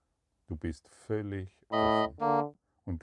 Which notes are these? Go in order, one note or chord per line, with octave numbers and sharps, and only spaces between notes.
A2 D#5 B5
D3 A#3